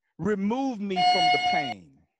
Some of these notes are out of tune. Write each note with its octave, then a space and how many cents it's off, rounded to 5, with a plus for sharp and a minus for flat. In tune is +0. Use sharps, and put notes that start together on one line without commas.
F#5 -40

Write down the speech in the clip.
Remove me from the pain.